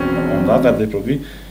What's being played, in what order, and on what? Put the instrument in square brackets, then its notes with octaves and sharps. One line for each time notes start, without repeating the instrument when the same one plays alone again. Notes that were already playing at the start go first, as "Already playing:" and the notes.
Already playing: [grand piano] E1 E2 B2 F#3 [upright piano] C4 C#4
[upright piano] D4